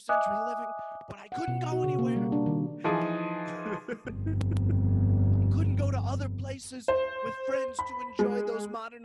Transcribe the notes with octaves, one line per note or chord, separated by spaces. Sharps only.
D#5 E5 G#5 D6 D#6 F#6
F#5
B2
F#4
C#3
A#3
G3
D4
D#3
E3 F3 D#4 G#4
G1 F2
C5
B5
G#3